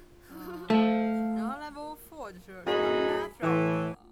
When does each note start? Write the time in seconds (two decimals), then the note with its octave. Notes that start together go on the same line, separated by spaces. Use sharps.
0.70 A3 F5 A5
2.67 F#2 A2 D#4 F#4 G#4 B5
3.43 A2 E3